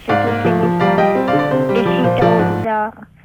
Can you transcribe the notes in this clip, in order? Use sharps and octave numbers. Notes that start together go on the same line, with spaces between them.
G#2 D5 F5
A#3
F3
F3
G3 D5 F5
G3 D#5 G5
C4
D5 F5
D3
D5
C3 C5
G3
F3 D5
A#2 C5
F3 D5
G#2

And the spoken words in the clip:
se tudi niso rešitev, da